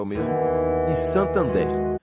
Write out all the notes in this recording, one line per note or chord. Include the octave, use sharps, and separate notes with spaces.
D#2 E3 B3
G#3 F#4 D#5